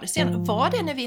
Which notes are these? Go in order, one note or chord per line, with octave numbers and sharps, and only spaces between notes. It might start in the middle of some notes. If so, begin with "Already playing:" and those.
G#2 F3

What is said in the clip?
det sen? Var det när vi